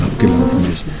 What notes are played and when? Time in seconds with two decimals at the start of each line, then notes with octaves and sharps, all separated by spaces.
0.19 A#3
0.24 B3
0.34 B3
0.39 C4
0.53 C#4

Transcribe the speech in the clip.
abgelaufen ist.